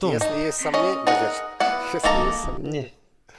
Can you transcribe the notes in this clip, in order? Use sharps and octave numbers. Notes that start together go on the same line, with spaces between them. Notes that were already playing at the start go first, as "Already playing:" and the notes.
D#4
C#4 D#5
D#4 G#4 A#4 D#5 F#5
B3 E4 F#5
G#3 A#3 D#4 A4 A#5